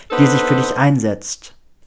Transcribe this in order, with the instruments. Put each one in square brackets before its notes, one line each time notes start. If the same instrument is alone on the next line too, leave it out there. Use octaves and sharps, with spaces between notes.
[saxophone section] B3 D4 D#4 A4 B4 C5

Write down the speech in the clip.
die sich für dich einsetzt.